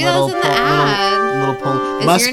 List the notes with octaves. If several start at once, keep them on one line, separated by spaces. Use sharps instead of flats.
G4 D5 F5
G4 D5 G5
D4 G4 C5